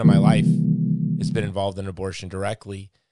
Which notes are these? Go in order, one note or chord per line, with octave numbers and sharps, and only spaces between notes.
C3 D#3 E3 G3 A#3